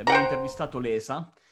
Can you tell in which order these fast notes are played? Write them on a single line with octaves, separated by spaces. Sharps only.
A#5 F#5 G5 C5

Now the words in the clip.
Abbiamo intervistato l'ESA